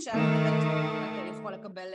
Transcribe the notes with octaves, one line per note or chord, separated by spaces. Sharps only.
D#3 A3